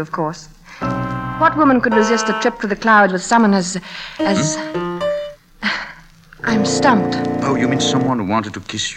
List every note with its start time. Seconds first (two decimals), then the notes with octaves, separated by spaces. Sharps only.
0.81 B1 C3 C4 E6
1.92 A3 A#4 C5 A#5
4.19 D#4
4.74 F3
5.01 D5
6.40 F2 A#2 D3